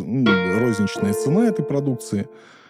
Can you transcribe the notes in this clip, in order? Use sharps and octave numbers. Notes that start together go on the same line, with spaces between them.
A#4 F5 C#6
A3 F4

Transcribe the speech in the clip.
розничная цена этой продукции.